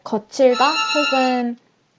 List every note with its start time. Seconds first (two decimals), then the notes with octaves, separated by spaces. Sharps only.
0.51 A5 E6 F6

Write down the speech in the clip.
거칠다 혹은